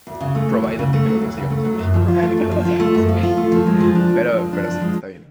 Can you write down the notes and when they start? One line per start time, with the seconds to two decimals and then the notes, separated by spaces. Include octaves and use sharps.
0.07 D2
0.21 C#3
0.35 A3
0.50 F#3
0.64 D2
0.79 C#3
0.93 A3
1.08 F#3
1.22 D2
1.37 C#3
1.50 A3
1.65 F#3
1.79 F#2
1.94 F3
2.08 F4
2.22 A3
2.37 F#2
2.51 F3
2.65 F4
2.80 A3
2.95 F#2
3.09 F3
3.23 F4
3.37 A3
3.52 F3
3.66 G#3
3.80 F3
3.95 D4
4.10 F3
4.24 G#3
4.38 F3
4.53 D4
4.68 F3
4.82 G#3